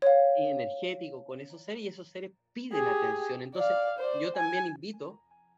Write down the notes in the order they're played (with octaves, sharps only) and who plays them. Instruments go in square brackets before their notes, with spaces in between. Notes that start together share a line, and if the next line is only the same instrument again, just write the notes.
[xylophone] C#5 F5
[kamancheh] G4 G#4
D5 F5
C5 D5
G#5